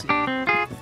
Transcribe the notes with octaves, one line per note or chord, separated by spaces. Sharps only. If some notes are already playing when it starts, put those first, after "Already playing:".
D4 G4
C4
F4 G#4